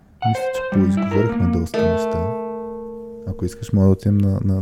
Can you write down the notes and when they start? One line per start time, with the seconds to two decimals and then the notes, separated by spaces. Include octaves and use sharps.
0.22 F#5
0.35 C5
0.55 C5
0.72 G3
0.97 E4
1.11 A#4
1.29 A#3
1.42 A#3
1.74 A3 A#4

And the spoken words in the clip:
Мисля, че поизговорихме доста неща. Ако искаш, мога да отидем на, на,